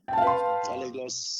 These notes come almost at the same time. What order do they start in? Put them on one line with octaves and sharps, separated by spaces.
G5 A5 F5 B4 C6